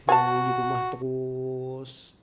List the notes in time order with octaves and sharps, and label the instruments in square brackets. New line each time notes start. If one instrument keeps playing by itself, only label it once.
[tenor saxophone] F#4 [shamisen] G#5 A5